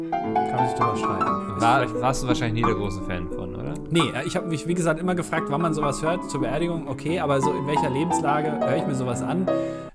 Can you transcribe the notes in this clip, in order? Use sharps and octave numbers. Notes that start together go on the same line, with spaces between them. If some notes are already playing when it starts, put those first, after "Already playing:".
Already playing: E3
F5 G5
A2
F#5 G#5
A3 G5 A5
C6 D6
A2
C#6 D#6
E6
G3 C#6 D#6
D#4
B3
D#3
F#3 C6 D6
D4
B3
D3
F6
D#3 D6 E6
A3
F#3
G#2
G#3 C#6 D#6
C#6 D#6
D#3
C6 D6
C#4 B5 C#6
D#3
C#3
F2
C6
F#3 A5 B5
F2 G#5 A#5
E3 G5 A5
F#5 G#5
A#3
C#5 D#5
G3
C3
E3 C#5 D#5